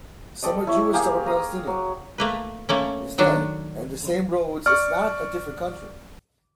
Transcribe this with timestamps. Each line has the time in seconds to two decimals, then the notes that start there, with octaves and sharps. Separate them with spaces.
0.43 G4 A4 D5 D#5
0.67 E4 C#5 E5
0.93 A#3 G4 G#4 F5
1.26 A#5 D#6
1.67 F#3
2.18 A3 A#3 B4
2.69 A3 A#3 C#4
3.18 D#3 F#3 A3 D4
4.66 D5 C#6 F6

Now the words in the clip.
Some are Jewish, some are Palestinian. Instead, Right. and the same roads. It's not a different country.